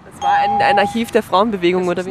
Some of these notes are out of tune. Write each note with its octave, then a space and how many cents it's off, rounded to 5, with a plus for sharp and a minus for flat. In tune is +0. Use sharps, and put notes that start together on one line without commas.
G#5 -40